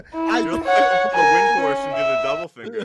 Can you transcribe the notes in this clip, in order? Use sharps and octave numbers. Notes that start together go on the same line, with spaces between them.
E4
C#5 F#5
A#4 G#5
C#4
E5